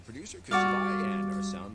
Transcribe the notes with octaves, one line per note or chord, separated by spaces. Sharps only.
G3 F#4 D5 F5